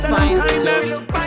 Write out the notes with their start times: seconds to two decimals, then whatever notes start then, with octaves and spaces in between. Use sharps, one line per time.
0.07 D4
0.19 D4
0.30 F#4
0.41 A#4